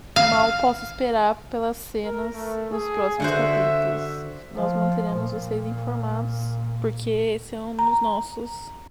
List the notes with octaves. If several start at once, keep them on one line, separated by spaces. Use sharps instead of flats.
F5
A#4
A3
G#4
D3 F#4 C5 E5
F3
A#2
A#5